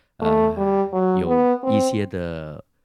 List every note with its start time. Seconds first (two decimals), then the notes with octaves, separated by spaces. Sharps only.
0.21 A3
0.57 G3
0.93 F#3
1.28 B3
1.63 C4